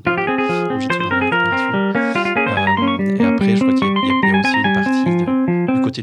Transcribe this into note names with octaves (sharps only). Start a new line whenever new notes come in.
F3 F4
G4
C4 G#4
G#4
F3
C4
F3 C5
C5
C4 A#4
G#4
F3 A#4
C4
G3
A#3 C#4
G3 F4
F4
A#3 C#4 G#4
C5
G3 G#5
A#5
A#3 C#4 C6
C#6
G3
A#3 C#4
G3
C4
G3 C#6
C6
C4
C6
G3 A#5
G#5
C4 G#5
A#5
G3 G#5
C4
F3
C4
F3
C4